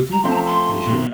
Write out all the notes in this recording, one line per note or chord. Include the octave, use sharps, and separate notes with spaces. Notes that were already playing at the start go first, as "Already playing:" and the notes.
A#5
F3 A3 C4 C6
A5
A#5
C6
D#3